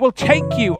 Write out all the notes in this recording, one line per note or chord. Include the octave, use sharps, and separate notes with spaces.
F#2 C#3 E3 C#5
B4
C#5
E5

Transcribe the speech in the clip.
will take you